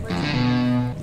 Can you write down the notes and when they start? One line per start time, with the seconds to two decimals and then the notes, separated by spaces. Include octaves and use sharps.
0.10 F2
0.22 D3
0.33 B2